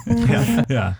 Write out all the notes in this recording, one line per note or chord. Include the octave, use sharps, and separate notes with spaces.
A#3
G#3
A#3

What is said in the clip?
ja. Ja.